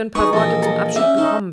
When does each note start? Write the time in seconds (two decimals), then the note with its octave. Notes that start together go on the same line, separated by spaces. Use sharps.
0.15 D#3 D#4 G#4 B4 C#6
0.33 A#1 E3 A#3 A4 D#5
0.62 A4
0.96 C#4 D#4 D5 E5
1.17 C#4 D#4 A4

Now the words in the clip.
ein paar Worte zum Abschied bekommen